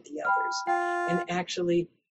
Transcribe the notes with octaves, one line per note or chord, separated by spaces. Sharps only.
G5 B5 F6
F4 G5